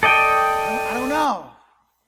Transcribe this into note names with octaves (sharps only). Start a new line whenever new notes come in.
A4 D5 D#5 G5